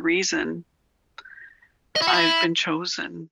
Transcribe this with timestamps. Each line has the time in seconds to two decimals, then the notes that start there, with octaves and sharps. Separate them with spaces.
1.96 D#5
2.02 E4
2.07 F#4
2.13 E4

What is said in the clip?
reason, I've been chosen